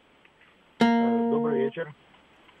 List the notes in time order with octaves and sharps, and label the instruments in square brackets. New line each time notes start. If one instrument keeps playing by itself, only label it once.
[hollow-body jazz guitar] A#3